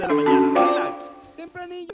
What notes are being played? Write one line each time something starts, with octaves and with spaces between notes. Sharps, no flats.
D4 A4
C#4 F#4 A5
F4 C5 D5 F5 G5 D6